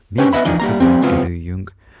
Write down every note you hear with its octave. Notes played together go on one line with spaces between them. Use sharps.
C#4 D4 G4 B4 C5
B3 B4 D#5 E5 B5
E3 F3 D4 D#4
G3 A#3 A#5
F3 G3 C4
C#2 F#2 B3 C4 F4